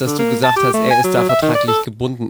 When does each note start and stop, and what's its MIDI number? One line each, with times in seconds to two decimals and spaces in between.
0.06 0.17 50
0.19 0.38 58
0.44 0.55 81
0.56 0.74 67
0.74 0.89 57
0.91 1.03 80
1.04 1.14 54
1.16 1.25 54
1.29 1.41 76
1.42 1.51 51
1.55 1.63 74
1.68 1.80 69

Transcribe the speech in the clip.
dass du gesagt hast, er ist da vertraglich gebunden.